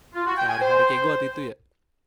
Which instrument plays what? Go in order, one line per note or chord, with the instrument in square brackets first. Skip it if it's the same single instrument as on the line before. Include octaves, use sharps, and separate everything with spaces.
[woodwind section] F4
F#4
G5
G#5
C5